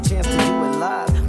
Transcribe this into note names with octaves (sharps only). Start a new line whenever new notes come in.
A3 B3 C4
G4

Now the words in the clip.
chance to do it live.